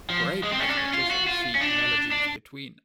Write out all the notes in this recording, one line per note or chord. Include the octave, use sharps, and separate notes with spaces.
F3
G#3
C4
C#4
D4
C#4
F4
F#4
F4
C#4
D4
D4